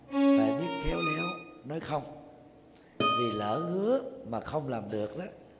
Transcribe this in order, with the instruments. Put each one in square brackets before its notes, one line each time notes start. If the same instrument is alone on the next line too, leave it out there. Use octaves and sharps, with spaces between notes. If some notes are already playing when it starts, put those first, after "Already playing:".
[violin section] C#4
A#4
D#6
[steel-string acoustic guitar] D#5